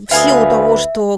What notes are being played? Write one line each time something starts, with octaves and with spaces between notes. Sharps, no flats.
D2 B4 E5 F5 G#5 D#6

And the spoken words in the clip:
в силу того, что